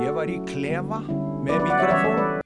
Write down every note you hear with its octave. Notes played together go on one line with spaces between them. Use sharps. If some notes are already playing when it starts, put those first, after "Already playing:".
Already playing: A3 F#4 A4
F#3 C#4 E4
D3 G3 B3
D3 G3 C#4 E4
F#3 B3 E4 B4 D5
B4 D5
D5 F#5
C#5 E5
E3 G3 C#4 C#5 E5
A4 C#5
B4 D5